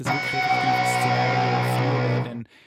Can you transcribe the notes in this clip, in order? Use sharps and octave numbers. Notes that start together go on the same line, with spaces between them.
B1 F#5